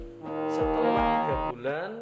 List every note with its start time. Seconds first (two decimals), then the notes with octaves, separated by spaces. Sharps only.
0.22 D#2 D#3
0.79 A#3